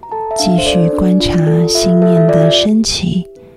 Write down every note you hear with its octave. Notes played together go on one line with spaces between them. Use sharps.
A#5
A4 A5
E5
D4 F5
C5
A4 D5
D4
F4
A4
F4 E5
A4 E5
E5
F4 D5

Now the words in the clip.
继续观察心念的升起、